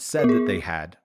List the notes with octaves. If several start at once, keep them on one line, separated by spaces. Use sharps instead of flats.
A#4
B3
G#4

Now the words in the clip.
said that they had